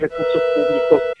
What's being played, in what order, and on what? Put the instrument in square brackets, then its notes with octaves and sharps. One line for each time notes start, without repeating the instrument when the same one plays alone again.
[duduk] A#4 [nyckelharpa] B4 E5